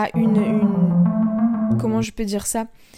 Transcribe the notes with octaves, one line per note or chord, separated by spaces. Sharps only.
E3
G3
A3
A3
G3
F3
F3
A3
A3
A#3
A3
A#2